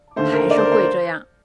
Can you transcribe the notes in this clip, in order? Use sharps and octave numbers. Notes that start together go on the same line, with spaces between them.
D#2 D3 A3 C5
A#4
D5
C5
A#4
C5